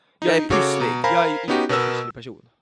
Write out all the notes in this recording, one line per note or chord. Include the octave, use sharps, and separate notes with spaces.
D#4
C#3 F#4 A4 C#5 D6
B2 A#5
A#4 C5 F5 G#5 A#5 B5
B3 C#4 D#4 F#4 G4
B2 B3 A#4 E6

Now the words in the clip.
jag Jag, är är, pysslig. jag är ju inte en pysslig person.